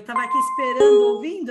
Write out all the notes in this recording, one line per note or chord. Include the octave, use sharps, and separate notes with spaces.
C6
G#4